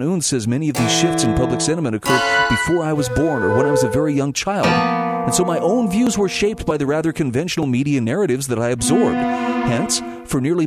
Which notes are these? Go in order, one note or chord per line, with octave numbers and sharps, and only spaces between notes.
D3 E3 E4
C#4 F4 A4 B5 F#6
B4
A4
F3 A#3 B3
B3 F4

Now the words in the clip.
Unz says many of these shifts in public sentiment occurred before I was born or when I was a very young child, and so my own views were shaped by the rather conventional media narratives that I absorbed. Hence, for nearly